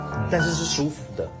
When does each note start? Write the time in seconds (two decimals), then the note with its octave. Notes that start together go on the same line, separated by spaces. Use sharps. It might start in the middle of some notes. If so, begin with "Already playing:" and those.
Already playing: D2 D3 F#3 D6 F6
0.12 D2
0.39 D2 F#6